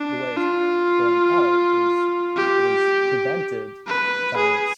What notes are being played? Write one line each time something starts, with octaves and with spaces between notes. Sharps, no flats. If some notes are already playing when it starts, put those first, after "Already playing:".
Already playing: D4
F4
G4
B4
G#4